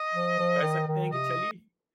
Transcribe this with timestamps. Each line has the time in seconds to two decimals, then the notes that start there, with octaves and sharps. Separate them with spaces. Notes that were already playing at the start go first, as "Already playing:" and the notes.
Already playing: D#5
0.14 F3
0.39 F3
0.62 D#3
0.88 D#3
1.12 C3 D#5